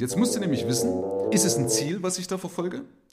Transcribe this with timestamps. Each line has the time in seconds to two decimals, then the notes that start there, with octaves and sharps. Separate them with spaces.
0.10 G2
0.29 A2
0.34 G#2
0.57 A#2
0.79 F#2
1.02 G2
1.24 A2
1.46 A#2
1.69 A2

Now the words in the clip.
Jetzt musst du nämlich wissen, ist es ein Ziel, was ich da verfolge?